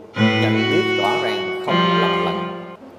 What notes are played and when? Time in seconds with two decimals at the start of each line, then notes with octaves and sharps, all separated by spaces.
0.15 A2 B4
0.56 F#4
1.67 F3 G3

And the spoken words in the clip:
nhận biết rõ ràng, không lầm lẫn